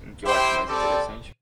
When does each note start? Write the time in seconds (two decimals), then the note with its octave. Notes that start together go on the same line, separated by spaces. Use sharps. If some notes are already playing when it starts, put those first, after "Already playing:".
0.23 E4 G4 C5 G5
0.65 G3 C4 A4 D5